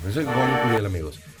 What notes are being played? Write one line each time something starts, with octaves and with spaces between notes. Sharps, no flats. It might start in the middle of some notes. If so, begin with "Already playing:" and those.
A#3 D4 F#4 A4 D5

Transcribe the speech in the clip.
Yo soy Gon Curiel, amigos.